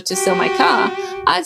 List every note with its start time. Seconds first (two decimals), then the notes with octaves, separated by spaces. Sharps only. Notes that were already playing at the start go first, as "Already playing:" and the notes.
0.13 F#4 G4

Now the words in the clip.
to sell my car, I'd